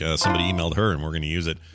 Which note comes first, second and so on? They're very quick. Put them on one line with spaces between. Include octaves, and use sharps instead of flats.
C5 D4 E4 F4